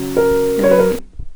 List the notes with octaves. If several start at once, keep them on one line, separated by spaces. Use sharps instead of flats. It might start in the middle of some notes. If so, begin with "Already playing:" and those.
Already playing: C#3 F#3
A#4
C#5
B4
A#4